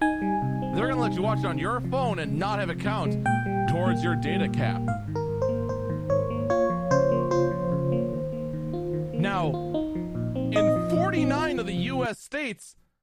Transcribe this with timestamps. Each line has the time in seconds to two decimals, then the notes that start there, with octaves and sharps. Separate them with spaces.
0.01 D#4 G#5
0.22 G3
0.42 C3
0.62 C4
0.83 D#4
1.03 G3
1.23 C3
1.43 C4
1.64 C3
1.85 F3
2.04 C3
2.24 G#3
2.45 C3
2.65 F3
2.86 C3
3.06 G#3
3.26 A#2 G5
3.46 G3
3.67 A#2
3.86 A#3
4.07 A#2
4.27 G3
4.47 A#2
4.68 A#3
4.88 G#2 F5
5.08 D#3
5.16 A#4
5.28 G#2
5.42 C5
5.49 A#3
5.69 G#2 C5
5.90 D#3
6.10 G#2 C#5
6.30 A#3
6.50 F4 C#5
6.70 F3
6.91 C#3 C5
7.12 A#3
7.31 F4 C5
7.51 F3
7.72 C#3
7.92 A#3
8.13 D#3
8.33 A#3
8.53 D#3
8.73 F4
8.93 D#3
9.14 A#3
9.34 D#3
9.54 F4
9.74 D#4
9.95 F3
10.15 A#2
10.35 C4
10.56 D#4 D#5
10.76 F3
10.96 A#2
11.17 C4
11.37 F4
11.57 F3
11.77 C3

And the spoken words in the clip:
they're going to let you watch it on your phone and not have a count towards your data cap. Now, in 49 of the US states,